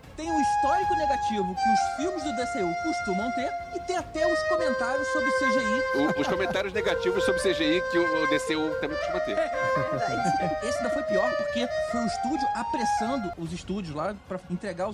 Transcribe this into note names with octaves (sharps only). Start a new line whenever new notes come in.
G#5
G5
F5
D#5
G5
F5
D#5
C5
A#4
C5
A#4
C5
D5
C5
A#4
C5
D5
F5
D#5
F5
C5
D#5
F5
G5
D#5
D5
F5
D#5
D#5
D5
D5
F5
D#5
F5
G5
G#5
A#5
G#5
F5